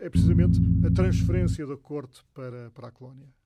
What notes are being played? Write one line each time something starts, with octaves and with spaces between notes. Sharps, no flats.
A1 F2